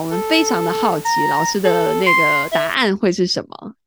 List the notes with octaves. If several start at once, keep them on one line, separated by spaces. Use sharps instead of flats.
A4
A#5
A4
C6
E5